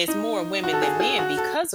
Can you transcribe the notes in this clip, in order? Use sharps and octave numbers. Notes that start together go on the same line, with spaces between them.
D#4
F#4
A4
G#4
G#4
F#4
A4